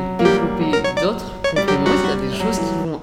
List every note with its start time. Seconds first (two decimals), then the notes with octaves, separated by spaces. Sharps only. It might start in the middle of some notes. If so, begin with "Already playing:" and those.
Already playing: F#3
0.19 A#3
0.25 G3 G4
0.61 F#3
0.73 A#4
0.84 C#5
0.97 D5
1.44 C#5
1.56 G3 D5
1.68 F#3 G4
1.86 G3 F#4
2.04 G3
2.40 F#3
2.58 E3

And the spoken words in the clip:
développer d'autres compléments? Est-ce qu'il y a des choses qui vont